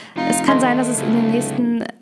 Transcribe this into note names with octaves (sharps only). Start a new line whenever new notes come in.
F1 D#4 F4 F5
D#2 A3 D#5 C6
D1 C#2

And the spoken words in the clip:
es kann sein, dass es in den nächsten